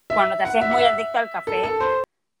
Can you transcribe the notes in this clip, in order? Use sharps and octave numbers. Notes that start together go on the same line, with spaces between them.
E5
F#5
E5
F#5
E5
A4
A4
C5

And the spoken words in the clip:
Cuando te haces muy adicto al café,